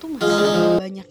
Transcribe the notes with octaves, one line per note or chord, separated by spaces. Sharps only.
G#3 F4
D#4
G#3 D4
D#4
F3